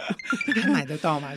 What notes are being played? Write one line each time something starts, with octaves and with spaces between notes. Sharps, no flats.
C7
F6
D7
A6
G#6